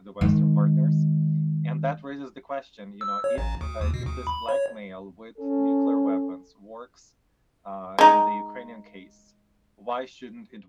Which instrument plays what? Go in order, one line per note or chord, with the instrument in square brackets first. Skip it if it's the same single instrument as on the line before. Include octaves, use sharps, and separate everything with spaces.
[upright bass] D#3 G#3
[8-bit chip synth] E6
C#5
A1
D2
D#2
B2
D2
B5
C#5
[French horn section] C#4 A4
[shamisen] G#3 D#4